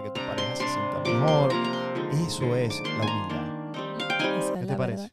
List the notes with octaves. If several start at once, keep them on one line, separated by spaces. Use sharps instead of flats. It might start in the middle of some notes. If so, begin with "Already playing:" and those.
Already playing: C4 F5
C3 G3 D4 A#5
C6
C3 G3 D4 C6
C3 F3 A#3 D6
C6
C3 F3 A#3 A#5
A#5
C6
D3 F3 G#3 D#4
D3 F3 G#3 D#4
D6
D#3 A#3 D4 C6
G#5
A#5
D#3 A#3 D4
G3 C4 D#4
F5
G5
G3 C4 D#4 G#5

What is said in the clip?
que tu pareja se sienta mejor? Eso es la humildad. Esa ¿Qué te parece?